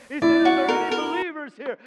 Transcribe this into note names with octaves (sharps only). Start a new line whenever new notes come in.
E4 D5
F#4
A#4
A#4